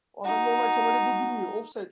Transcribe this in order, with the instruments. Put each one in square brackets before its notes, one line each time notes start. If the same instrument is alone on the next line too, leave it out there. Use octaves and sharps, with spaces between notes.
[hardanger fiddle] D#4 [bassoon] F#4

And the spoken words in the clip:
O adam normal kamerada durmuyor. Offside.